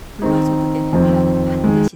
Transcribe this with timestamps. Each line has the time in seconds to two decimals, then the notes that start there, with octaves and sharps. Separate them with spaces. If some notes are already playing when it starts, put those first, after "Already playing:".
0.22 D#3 C4 D#4
0.93 F2 D#3 C4
1.64 D#3 G#3